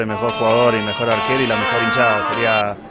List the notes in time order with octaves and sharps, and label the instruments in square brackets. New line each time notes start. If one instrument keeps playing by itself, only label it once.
[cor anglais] A3
[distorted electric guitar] C5
A#4
[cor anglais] A3 [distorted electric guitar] A4
[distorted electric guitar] G4
D#4
[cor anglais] A#3 [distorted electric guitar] A4
[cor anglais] C4
A#3
F4
D#4
D4
[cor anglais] C4 [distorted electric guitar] G4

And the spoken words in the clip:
el mejor jugador y mejor arquero y la mejor hinchada. Sería,